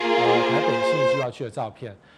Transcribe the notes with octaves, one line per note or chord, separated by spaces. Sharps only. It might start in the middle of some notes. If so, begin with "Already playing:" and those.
Already playing: A#3 F4 G#4
C5